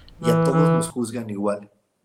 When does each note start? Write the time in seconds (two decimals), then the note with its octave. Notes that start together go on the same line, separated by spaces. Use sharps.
0.21 E3
0.52 E3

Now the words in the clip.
y a todos nos juzgan igual